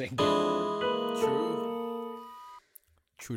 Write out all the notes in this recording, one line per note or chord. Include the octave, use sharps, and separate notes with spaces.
F2 E3 G#3 D4 B5 D#6
A#3 B4 B5 F#7
A4